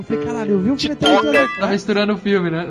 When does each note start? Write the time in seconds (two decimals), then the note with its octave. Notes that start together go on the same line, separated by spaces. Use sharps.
0.10 D3
1.03 A3 F6 G7
1.34 D6 G#6 B6 E7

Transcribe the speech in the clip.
Eu Falei, caralho, eu vi um filme até dias. Tá misturando o filme, né?